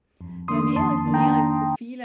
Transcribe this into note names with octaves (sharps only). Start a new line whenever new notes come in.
F2
D#3 A#3 D4 C6 D#6
F2 A5 C6
D#3 A#3 D4
G5 A#5